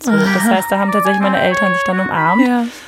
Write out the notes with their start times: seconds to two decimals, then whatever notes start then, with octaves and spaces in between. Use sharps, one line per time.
0.11 A#4
0.26 G4
0.39 A#5
0.88 D5
1.05 G#5
1.20 C4
1.34 G5
1.52 C#5
1.92 F#4
2.17 B5